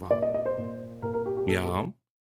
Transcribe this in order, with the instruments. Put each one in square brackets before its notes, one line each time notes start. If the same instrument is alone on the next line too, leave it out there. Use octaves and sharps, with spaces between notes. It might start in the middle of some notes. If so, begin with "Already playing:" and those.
[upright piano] A#2 D5
D#5
D#5
C5
A#2
A#2 A#4
A#4
G4
G4
A#2 A4
A4